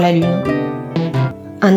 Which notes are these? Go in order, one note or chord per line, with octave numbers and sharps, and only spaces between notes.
C3 G4 D5
D3 B3 D4 G4 D#5
E3
C3 E3 G3 F4